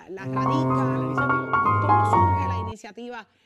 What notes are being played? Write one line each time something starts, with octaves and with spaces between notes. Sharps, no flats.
C3
C6
A#5 C#6
C6 D#6
C#6 F6
C#6 F6
C#6 F6
G#2 C6 D#6
G#5 C6
F#2 A#5 C#6